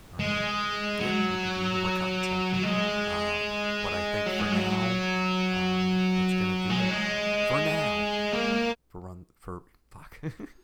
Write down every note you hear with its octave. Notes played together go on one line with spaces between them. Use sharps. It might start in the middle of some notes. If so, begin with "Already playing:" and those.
G#3
F#3
F#3
G#3
F#3
G#3
F#3
G#3
F#3
G#3
A#3